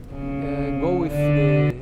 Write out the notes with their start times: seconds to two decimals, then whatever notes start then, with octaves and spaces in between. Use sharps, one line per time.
0.13 C#3
1.06 D3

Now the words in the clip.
go with the.